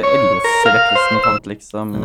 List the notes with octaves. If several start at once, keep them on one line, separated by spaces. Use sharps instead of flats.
C#5
A#4
F5
C5
E6